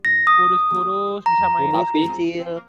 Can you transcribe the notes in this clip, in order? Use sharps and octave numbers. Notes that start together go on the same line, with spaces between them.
A#6
D#6
A#5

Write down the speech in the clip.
kurus-kurus bisa main. Kurus Tapi- kecil.